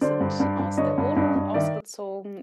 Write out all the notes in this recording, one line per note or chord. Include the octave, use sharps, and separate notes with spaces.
D3 C5 D5
G2
G2
G2
D3 C#5 D#5
G2
G2
G2
D#3 D5 E5